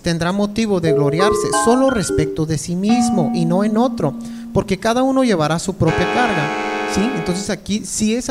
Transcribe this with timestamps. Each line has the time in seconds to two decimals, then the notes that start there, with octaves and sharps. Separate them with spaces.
0.86 G#4 E5
1.19 F4 G#4 A4 C6 D6 B6
1.53 D4 E5 G#5 C6 G6 F#7
1.88 F6 F#6 G7
2.09 D4 G4
2.89 A#3 F#5
5.86 G#2 A3 F#4 G#4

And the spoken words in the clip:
tendrá motivo de gloriarse solo respecto de sí mismo y no en otro, porque cada uno llevará su propia carga. ¿Sí? Entonces aquí sí es